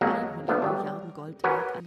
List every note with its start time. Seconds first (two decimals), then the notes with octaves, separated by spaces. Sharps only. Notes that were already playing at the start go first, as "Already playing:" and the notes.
0.01 F2 F#3 G#3 A#3 F#5 A#5
0.48 F3 A3 B3 D4 D5
0.62 F#3 G3 G4
1.44 F#4 A#4 B4 C#5 F#5 G#5